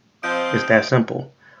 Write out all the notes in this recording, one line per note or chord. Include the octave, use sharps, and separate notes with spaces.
F3 C4 D#5 D#6 G6 D7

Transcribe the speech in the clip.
It's that simple.